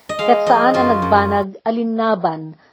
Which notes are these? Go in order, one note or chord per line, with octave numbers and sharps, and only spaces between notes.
D#5
G#3 F5
F3 D#5
F#2 F4
F#2